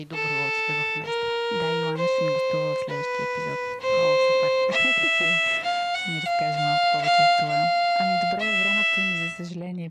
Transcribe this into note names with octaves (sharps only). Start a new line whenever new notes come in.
A4
A#4
C5
B4
C5
E5
F5
F#5
F5
F5
F5
F5
E5